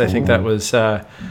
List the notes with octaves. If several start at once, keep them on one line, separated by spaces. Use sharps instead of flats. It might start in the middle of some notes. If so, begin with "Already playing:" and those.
F#3
F#2
A#2
C#3
F#2